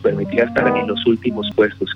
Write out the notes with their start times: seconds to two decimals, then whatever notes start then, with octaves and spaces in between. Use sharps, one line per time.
0.08 D#3
0.25 G3
0.32 G#3
0.46 A#3
0.56 D#3 G3 A3 B3
0.81 A#3
1.29 G#3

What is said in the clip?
permitía estar en los últimos puestos.